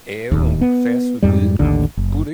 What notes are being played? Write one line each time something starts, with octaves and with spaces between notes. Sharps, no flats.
D1 D#2
B3
F2 G#2 G3
A1 D#2 D3
F#1